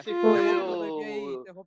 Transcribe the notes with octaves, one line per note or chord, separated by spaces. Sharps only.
F4
A3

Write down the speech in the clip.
Esse foi o.